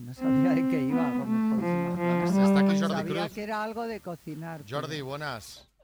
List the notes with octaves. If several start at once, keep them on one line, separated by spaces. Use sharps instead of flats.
C4
B3
A3
F3
F3
G3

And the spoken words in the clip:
No sabía de qué iba, como podéis imaginar. Está aquí Jordi Sabía Cruz. que era algo de cocinar. pero- Jordi, buenas.